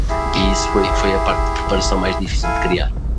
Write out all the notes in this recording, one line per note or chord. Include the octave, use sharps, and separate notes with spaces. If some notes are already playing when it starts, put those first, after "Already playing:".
E4 G4 G#4 E5
E4 A4 F5 G#5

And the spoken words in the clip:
E isso foi, foi a parte de preparação mais difícil de criar.